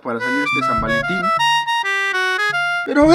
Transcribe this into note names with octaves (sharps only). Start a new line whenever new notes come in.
B4
D6
E5
C#5
F5
E5
A#5
A#5
G4
F#4
G#4
F5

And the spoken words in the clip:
para salir este San Valentín. Pero,